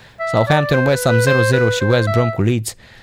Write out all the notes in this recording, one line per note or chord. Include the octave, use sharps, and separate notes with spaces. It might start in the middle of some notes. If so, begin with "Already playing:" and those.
E5
D5
C5
B4
B4
C5
B4
C5
E5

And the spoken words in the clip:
Southampton, West Ham 0-0 și West Brom cu Leeds